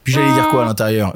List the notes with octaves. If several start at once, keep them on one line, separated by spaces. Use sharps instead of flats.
D#4